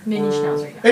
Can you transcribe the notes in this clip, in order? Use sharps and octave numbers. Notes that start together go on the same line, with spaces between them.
D3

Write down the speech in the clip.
Mini Schnauzer. Yeah.